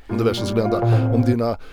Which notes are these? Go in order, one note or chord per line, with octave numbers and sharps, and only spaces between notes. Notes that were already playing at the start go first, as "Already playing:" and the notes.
A#2
G3
F4
A#2
A2 C4